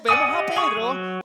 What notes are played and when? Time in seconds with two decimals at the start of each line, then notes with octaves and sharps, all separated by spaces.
0.09 D5 F#5 G#5 D6 D#6
0.28 G4 D#5 F#5
0.56 G#4 C#6
0.77 F#3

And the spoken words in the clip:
vemos a Pedro